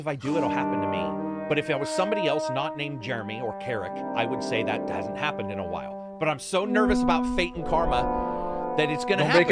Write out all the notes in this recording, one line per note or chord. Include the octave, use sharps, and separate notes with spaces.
G2 D#3 D4
D#4
G3
D2 C3 D#3
B3
D2 D3 F3 B3
B3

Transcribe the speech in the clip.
if I do, it'll happen to me. But if I was somebody else not named Jeremy or Carrick, I would say that hasn't happened in a while. But I'm so nervous about fate and karma that it's gonna Don't happen.